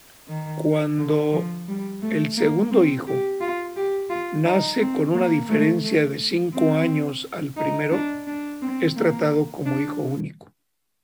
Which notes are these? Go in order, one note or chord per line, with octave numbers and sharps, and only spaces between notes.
D#3
D3
F3
G3
A3
A#3
C4
G4
F4
G4
F4
D#4
C4
A#3
A3
A3
C4
D#4
D4
D4
C4
A#3
D4